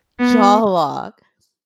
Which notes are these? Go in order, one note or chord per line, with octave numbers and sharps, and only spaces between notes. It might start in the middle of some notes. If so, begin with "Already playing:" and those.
B3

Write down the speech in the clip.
jaw lock,